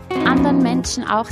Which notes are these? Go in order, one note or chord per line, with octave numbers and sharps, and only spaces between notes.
F3 B3 C4 D#4 F#4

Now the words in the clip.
anderen Menschen auch